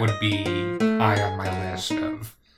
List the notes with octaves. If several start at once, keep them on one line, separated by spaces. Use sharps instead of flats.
D#5
D#4
F3
A3
G#5
F#2
D#4